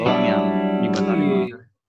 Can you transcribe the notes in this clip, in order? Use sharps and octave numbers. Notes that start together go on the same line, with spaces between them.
F#3 G3 D4 E4 D5